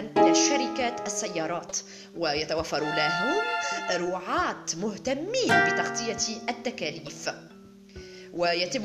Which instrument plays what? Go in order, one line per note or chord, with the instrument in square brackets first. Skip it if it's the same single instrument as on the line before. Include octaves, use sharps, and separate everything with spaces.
[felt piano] E4 G#4 D#5 G#5
[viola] F5 A5
[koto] A#3 G4